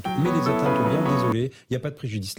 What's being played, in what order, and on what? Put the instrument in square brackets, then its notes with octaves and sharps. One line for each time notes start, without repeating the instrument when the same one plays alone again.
[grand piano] F#3 G5
B3 C#5
E4 A4
C#3 B4
F#3 B4
B3 C#5